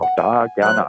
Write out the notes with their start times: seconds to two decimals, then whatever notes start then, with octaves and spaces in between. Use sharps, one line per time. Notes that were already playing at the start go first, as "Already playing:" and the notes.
0.03 F#5
0.18 G#5
0.62 F#3 C5 F#6